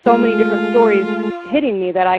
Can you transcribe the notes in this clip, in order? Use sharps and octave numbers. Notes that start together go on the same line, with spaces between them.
G#3 A3 F4